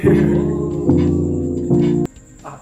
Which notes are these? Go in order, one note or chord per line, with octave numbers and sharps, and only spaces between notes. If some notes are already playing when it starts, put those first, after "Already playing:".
D#2 D3 F3 G#3
F2 D3 F3 B3
D3 F3 A#3 F4